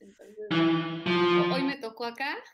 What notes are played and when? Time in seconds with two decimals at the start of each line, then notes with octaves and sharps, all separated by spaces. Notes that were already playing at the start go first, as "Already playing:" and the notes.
0.51 E3
1.07 F3